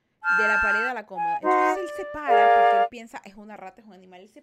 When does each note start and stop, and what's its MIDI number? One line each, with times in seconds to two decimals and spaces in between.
0.24 0.87 81
0.24 0.87 89
0.24 0.87 91
1.16 1.36 80
1.44 1.72 63
1.44 1.72 66
1.44 1.72 72
1.73 2.13 74
2.28 2.82 68
2.28 2.82 70
2.28 2.82 74
2.28 2.82 77